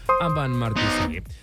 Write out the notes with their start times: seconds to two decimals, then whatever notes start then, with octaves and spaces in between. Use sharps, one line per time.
0.09 C5 C6 D#6
0.76 B3 D#4